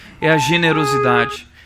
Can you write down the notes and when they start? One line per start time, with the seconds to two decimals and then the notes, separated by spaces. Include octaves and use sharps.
0.22 A5
0.69 G#4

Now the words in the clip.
é a generosidade.